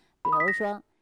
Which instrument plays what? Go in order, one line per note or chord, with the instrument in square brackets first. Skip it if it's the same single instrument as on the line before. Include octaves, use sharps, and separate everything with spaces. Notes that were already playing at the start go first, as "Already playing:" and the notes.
[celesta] B5
D#6
B6
A#6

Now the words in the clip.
比如说